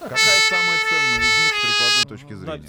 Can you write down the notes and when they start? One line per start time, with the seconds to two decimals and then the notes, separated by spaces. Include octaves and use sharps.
0.16 A4
0.50 A4
0.84 A4
1.18 A4
1.52 G#4